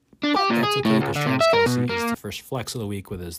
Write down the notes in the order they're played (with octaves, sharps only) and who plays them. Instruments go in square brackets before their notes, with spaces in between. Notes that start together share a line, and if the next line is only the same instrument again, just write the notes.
[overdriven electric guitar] D4
G4
A#2
G#4
A2
C#2
D3
C3
E5
A#4
B2
A#3